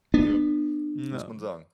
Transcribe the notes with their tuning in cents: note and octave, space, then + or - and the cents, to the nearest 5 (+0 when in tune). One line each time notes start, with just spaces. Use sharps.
B3 +0 D4 +30